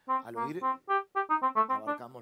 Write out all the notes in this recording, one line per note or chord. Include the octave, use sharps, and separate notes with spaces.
C4
A#3
C4
G4
G4
D#4
C4
A3
C4
D4